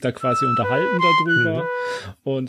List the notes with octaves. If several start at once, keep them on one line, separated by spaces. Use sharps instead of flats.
E6
B4
C6
F#6
B4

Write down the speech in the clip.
da quasi unterhalten darüber. Mhm. Und